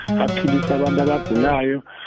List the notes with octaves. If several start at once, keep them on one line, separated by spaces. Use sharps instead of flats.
G#3
F#3
F3
E3
F3
F3
E3
F3
F#3
D#3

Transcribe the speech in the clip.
aphilisa abantu abagulayo.